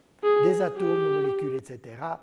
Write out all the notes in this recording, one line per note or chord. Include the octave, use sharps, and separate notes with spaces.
G#4
G4